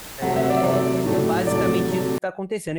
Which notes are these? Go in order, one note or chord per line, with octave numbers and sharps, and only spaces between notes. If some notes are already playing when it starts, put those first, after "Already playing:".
C3 F#3 A3 F#5
E5
D5
E5
C3 F#3 A3 D5
A2 F#3 A3
C3 F#3 A3 D5
C3 F#3 A3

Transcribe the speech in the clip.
É, é, é, basicamente isso que está acontecendo.